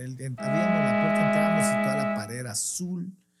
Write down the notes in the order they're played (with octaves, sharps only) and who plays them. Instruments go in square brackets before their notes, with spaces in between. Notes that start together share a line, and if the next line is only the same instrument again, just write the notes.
[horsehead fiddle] G#3 E5